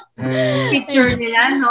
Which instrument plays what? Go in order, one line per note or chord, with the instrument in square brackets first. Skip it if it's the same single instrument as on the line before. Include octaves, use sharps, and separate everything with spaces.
[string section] C3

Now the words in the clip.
Picture nila, no?